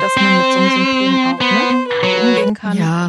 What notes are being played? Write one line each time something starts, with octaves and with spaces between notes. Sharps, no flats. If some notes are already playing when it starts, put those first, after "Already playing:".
Already playing: C5
C4
B3 C5
B4
F#3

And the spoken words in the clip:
dass man mit so einem Symptom auch, ne? umgehen kann, ja.